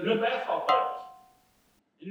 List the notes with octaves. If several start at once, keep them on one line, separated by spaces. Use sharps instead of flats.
F5 F#5 C6 D#6 E6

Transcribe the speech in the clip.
good basketball players. And